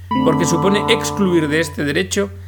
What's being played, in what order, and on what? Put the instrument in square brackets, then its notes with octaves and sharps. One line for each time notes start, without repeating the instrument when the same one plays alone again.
[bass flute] D3 [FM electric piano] A3 C4 [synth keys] B5